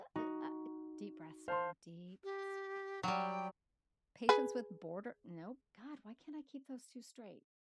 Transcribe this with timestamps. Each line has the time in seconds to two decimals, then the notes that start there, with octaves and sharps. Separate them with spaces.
0.15 D#4 F#4
1.48 C5 F5 A5 C6
2.24 G4
3.03 F#3 G3 G5
4.29 G#4 B4